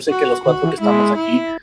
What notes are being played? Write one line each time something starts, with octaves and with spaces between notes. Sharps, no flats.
F#4
D#3 F#4
E3
G#3 E4
E4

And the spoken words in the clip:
sé que los cuatro que estamos aquí,